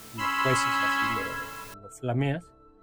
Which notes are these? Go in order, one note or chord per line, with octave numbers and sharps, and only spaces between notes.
C#4 B5 C6 E6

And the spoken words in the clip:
Lo cueces así, lo, lo flameas